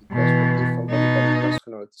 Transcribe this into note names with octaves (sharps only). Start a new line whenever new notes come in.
B2 E3
B2 D#4